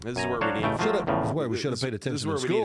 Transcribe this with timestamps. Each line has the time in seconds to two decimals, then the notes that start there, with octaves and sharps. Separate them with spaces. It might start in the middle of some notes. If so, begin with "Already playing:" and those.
0.16 F#2 G#5 A#5
0.41 F#3 D4 F#4 C5 C#5 F5
0.62 A1 C#3 A3 G5
0.79 F3 F#3 A3 F4 C5
1.07 E2 A2 C#3 F3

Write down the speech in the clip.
This is where we need. Should've- this is where we should've this- paid This is where we school.